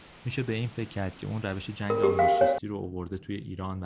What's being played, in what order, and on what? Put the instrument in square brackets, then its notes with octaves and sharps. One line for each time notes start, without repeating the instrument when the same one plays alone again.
[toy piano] A#4
G4
F5
C#5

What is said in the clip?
میشه به این فکر کرد که اون روش جنگ آنارشیستی رو اوورده توی ایران و